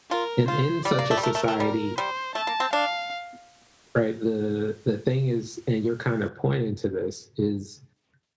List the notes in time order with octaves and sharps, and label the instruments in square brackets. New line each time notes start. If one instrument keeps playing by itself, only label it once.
[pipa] F4 [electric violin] A#4
[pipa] F4 [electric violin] C5
[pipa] G3 [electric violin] D5
[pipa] A#3
A3
G3
[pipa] A3 [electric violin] A#4
[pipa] A3
A3
G3
[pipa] G3 [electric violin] C5
[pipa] A3 [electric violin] A5
[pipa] A#3
C4
[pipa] D4 [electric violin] F5